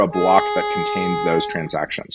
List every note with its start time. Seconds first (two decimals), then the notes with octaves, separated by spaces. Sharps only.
0.11 G#4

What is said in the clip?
a block that contained those transactions.